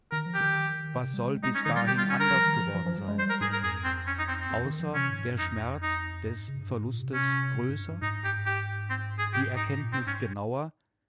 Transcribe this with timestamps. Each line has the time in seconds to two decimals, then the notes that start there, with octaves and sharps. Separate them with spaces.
0.11 D#3 A#4
0.26 F3
0.34 G4
0.41 D#3
1.00 C3
1.14 G3
1.29 G#3
1.43 G#3 D#4
1.55 C#4
1.65 D#3 D#4
1.76 G3 F4
1.87 G4
1.98 F4
2.09 C#4
2.20 A#4
2.31 F3
2.46 D#3
2.60 F3
2.74 F3
2.86 F3
2.97 G3
3.08 G#3
3.19 G3 C5
3.30 A#4
3.41 G#2 G#4
3.52 A#4
3.63 F2 G#4
3.84 C4
4.07 C#4
4.18 D#4
4.28 C4
4.40 C4
4.50 F2
4.66 D#3
4.80 F3
4.94 C3 C#4
5.09 G#2
5.24 G2
5.38 F2 D#4
5.82 D#4
6.27 G2
6.38 G#2
6.48 C#3
6.59 G2
6.70 G#2
6.85 A#2
6.99 C3
7.14 C#4
7.58 G#2
7.69 G#2
7.80 G2
7.91 G2
8.02 G#2 D#4
8.24 G4
8.46 G4
8.90 C4
9.19 G#4
9.33 G4
9.56 D#4
9.78 A#2
9.93 C4
10.07 G#2 C#4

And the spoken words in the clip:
Was soll bis dahin anders geworden sein? Außer der Schmerz des Verlustes größer, die Erkenntnis genauer,